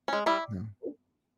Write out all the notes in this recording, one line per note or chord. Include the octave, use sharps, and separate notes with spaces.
G#3 C#4
G3 E4